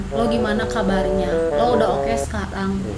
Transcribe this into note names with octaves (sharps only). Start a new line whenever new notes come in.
C#3
D3
B2
C#3
B2
D3
D3
E3
D3
E3
D3
B2
C#3